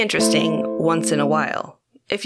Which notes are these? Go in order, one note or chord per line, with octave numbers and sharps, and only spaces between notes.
A3 E4 C5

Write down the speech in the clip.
interesting once in a while. If